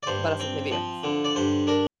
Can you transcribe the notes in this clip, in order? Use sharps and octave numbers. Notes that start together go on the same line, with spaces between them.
D5
G2 C5
C4
F3
D3
D5
G2 C5
D4 A#4